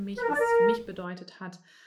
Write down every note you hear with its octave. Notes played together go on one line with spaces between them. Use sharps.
B4
A#4
D4
D5
A#4